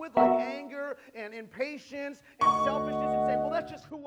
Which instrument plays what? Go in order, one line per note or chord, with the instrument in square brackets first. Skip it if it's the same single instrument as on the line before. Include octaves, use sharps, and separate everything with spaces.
[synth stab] B3 F#4 A#4 E5
[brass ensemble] D2 D#5 F#5 [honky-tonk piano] C#6